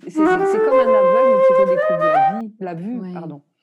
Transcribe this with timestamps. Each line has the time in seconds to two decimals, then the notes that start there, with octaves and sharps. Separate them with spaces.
0.15 D#4
0.26 F#4
0.38 G4
0.54 A4
0.70 C5
0.85 C5
1.66 C5
1.76 D5
1.82 D#5
1.99 D#5
2.15 G5